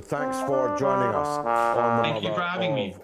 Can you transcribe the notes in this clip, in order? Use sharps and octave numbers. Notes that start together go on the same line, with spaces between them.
C4
D4
G3
D3
A#2
A#2